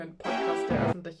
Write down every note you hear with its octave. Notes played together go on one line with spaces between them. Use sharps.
A#3 C#4 E4 F#4 E5 G5
E4 G4
C#2 A2 C#3 E3 A#3 B3